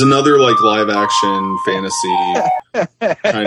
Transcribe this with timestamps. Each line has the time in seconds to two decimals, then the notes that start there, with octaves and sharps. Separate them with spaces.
0.02 D#6
0.27 D#6
0.48 D6
0.96 C6
1.05 A#5
1.15 C6
1.91 A#5
2.08 A5
2.14 G5
2.34 D#5
2.38 F#5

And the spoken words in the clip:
another like live action fantasy kind